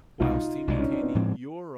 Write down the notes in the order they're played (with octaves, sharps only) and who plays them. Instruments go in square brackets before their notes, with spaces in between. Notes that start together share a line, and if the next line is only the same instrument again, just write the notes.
[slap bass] C2 B2 G#3 [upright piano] D#4 F4
[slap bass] C2 B2 G#3 [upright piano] D4
[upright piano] C#4 D#4
C4 D4
B3 C#4
[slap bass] A2 F3 G#3 C4